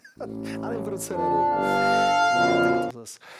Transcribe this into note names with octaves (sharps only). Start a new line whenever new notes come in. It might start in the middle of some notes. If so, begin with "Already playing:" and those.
A1
F2 D4
G1 F5
A4
F#2 B2 D3 F3